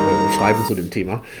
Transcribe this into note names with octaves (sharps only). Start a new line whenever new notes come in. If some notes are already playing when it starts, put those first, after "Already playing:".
Already playing: D#3 G3 A#3 D#4 A#5